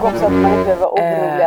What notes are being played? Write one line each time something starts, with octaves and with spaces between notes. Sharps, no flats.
G3
A#2
E3
F#2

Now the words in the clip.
Och också att man inte behöver vara orolig Eh.